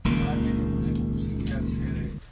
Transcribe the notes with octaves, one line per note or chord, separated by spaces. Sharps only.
D#1 C#2 D#3 A#3